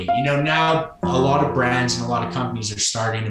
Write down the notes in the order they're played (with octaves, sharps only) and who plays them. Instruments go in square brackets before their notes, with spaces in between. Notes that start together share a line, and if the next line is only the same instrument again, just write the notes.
[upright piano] F5
F2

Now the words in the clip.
You know, now a lot of brands and a lot of companies are starting to